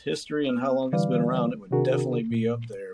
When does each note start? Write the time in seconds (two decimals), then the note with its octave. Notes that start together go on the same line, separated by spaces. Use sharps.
0.49 B3 F6
0.92 D3 E3 G3 B4 D5 F5
1.71 C3 D#3 D4 F#4 G#4 A#4
2.31 A#2